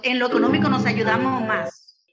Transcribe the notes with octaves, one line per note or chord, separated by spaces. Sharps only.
C#4 D4 E4 G#4 A4 C5
G#2 C3 G3 G#3
A2
A#2 F#4 C5 A5 F#6 G6
E5
B4 C5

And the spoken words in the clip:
en lo económico nos ayudamos más,